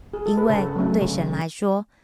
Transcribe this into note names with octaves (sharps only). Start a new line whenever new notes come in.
G#4
A4
B4
C#3 A4 C#5
F#3 A3 C#4
C#3